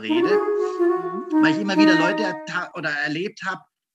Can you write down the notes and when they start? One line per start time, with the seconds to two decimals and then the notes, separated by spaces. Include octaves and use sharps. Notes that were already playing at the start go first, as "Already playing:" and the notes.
0.08 D#4
0.15 F4
0.21 F#4
0.29 G#4
0.58 F#4
0.78 F4
0.88 F#4
1.31 D#4
1.75 D#4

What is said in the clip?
rede, mhm. weil ich immer wieder Leute oder erlebt habe,